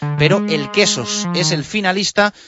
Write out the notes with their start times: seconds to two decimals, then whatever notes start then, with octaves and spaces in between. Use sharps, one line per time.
0.02 D3
0.18 D3
0.33 G#3
1.24 F3
1.39 D#3